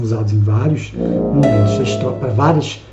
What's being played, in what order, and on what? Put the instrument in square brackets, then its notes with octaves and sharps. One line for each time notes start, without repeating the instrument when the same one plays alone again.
[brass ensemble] A#1 G#2
[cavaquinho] E5